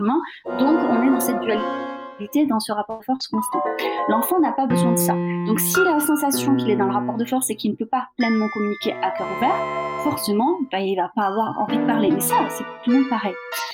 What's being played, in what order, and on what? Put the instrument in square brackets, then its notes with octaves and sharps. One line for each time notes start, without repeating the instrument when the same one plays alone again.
[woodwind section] F#2 F3 [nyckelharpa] B3 A#5 [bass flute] F4
[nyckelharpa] C#4 C5
[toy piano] B5 D#6
D5 F#5 C6
E4 A4 C5 D#5 F5
E4 G4 B4 F5 G#5
C5 D5 F5 C6
C#5
[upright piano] F3
F6
B2
[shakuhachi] D6 [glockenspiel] A6 C7
[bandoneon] B2 [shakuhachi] E5
[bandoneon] D2 C6
[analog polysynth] G6
D#3 E3 A#3 B3 D4
E3 B3
A4 B4 E5 A#5 D6
B4 D6 F6 A6 C#7
E5 A#5 C6 F6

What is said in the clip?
humain. Donc, on est dans cette dualité dans ce rapport de force constant. L'enfant n'a pas besoin de ça. Donc, s'il a la sensation qu'il est dans le rapport de force et qu'il ne peut pas pleinement communiquer à cœur ouvert, forcément, bah, il va pas avoir envie de parler. Mais ça, c'est pour tout le monde pareil.